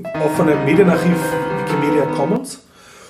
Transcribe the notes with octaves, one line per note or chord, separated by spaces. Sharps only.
E5
D#3 D#5
C2
G3 D#5
C2
B4
G3 C5
D#3
C5
D#3 B4
G3
D#3 A4
B3
B3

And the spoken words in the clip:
offenem Medienarchiv Wikimedia Commons.